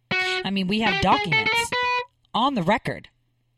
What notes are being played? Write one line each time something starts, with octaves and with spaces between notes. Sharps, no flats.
F#4
F#4
G4
G#4
A4
A4
A#4
B4